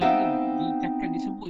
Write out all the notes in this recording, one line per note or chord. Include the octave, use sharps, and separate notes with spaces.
B3 C4 D#4 E5 F5 G5